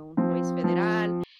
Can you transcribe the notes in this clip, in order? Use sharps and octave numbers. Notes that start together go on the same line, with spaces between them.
F3 C4
F3